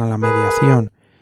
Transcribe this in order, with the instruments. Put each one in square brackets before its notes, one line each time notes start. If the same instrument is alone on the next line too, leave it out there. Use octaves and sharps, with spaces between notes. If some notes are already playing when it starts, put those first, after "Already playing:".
[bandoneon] G#4 B4 [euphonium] A#4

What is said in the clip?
a la mediación